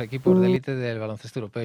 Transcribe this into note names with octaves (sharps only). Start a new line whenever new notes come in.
F#3